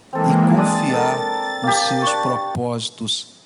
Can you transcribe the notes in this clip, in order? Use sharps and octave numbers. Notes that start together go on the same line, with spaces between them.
E3 G#3 A#3 C4 A4
G#3 D4 D#6 A6
A4 A#4
A#3 G4
D4 C#6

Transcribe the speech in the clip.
e confiar nos seus propósitos